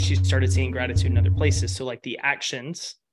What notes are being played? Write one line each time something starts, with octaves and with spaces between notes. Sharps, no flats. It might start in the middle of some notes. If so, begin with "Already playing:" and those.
Already playing: F#2
F2
F#2
F2
F#2
F#2
F#2